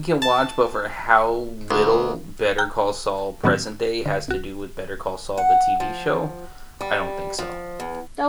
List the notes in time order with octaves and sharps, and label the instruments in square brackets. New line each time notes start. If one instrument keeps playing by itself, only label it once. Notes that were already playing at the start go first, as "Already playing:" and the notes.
[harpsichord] A5
D2
[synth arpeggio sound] G5 A#5 G6
A2 D#3 F#3 B3 C#4 F#4
D3
C2 F#4
[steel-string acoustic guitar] F#5
F3
G3
F3
E2